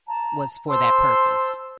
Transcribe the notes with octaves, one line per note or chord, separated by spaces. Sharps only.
A5 A#5
C5 A5 C6 E6